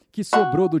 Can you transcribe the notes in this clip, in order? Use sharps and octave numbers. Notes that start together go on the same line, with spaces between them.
F#4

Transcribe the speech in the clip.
que sobrou do